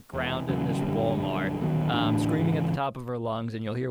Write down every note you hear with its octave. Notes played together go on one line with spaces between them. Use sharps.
E1
E1 C#3 F#3
A#1 F#2 D3 G3
D#1 B1 B2 D#3
A1 D2 A2 D4
G#2 C#3 E3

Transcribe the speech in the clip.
ground in this Walmart, um, screaming at the top of her lungs, and you'll hear